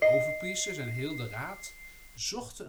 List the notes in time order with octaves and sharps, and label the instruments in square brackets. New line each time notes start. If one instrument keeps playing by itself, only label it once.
[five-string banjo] D#5 [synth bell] C7